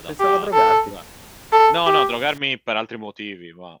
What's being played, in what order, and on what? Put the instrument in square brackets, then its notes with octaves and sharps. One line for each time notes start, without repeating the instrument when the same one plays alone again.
[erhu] G4
A4
A4
G4